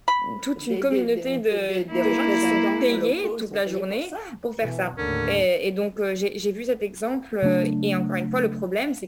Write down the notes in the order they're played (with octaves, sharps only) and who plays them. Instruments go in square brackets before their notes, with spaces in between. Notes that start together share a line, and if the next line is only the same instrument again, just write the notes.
[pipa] B5
[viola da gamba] A#3 E4
[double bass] B2 [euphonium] E3
[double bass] D#2 A2 [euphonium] D3 [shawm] C#4 [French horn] A#4
[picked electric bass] C#3 F#3 A3 D4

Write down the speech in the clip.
toute une communauté de, gens qui sont payés toute la journée pour, faire ça. Et, donc, euh, j'ai vu cet exemple. Euh, et encore une fois, le problème, c'est